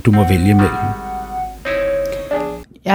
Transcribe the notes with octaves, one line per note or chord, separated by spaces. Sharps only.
G#1 C4 F#5
D#3 G3 G#3
F#1 C4 D#4 E4 C#5
A#1 D4 G#4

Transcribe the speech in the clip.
du må vælge mellem. Jeg